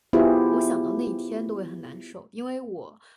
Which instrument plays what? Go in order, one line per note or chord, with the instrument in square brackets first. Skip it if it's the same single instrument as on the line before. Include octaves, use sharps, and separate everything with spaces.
[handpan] B3 E4 F4 G4 G#4 C5